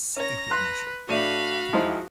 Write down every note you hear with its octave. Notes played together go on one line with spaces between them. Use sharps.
C#4 C#5 A#5 A#6
B4 C6 F#6
A2 A3 D4 F#4 F5 B5 D#7
F3 G#3 D#4 E4 C5